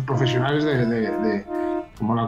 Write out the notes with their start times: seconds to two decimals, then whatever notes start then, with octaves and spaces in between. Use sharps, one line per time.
0.11 D#4 F4
0.57 E4
1.01 D#4 F4
1.47 D#4 F4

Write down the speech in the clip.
profesionales de, como la